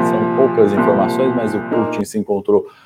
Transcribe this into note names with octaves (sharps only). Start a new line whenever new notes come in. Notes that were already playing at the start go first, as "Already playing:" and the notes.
Already playing: C2 A#2 F3
C2 A#2 F3
A#2 A#3 D#4 A#4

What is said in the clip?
São poucas informações, mas o Putin se encontrou